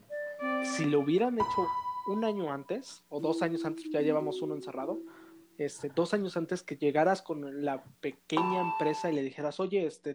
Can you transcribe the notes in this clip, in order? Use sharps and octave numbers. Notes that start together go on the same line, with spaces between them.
D5
C4 D5
B5
E4
D#4
C4
F#4
E4
A5 B5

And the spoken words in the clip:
Si lo hubieran hecho un año antes, o dos años antes, ya llevamos uno encerrado, este, dos años antes que llegaras con la pequeña empresa y le dijeras, oye, este,